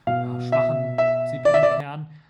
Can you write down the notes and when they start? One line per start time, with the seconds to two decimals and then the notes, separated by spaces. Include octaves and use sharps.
0.07 B2 F5
0.52 E5
0.98 E5
1.45 D5
1.54 E5
1.63 D5